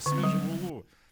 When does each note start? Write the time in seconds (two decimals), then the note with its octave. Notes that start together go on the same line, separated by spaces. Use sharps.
0.06 D3
0.12 C4
0.18 G3
0.24 F#3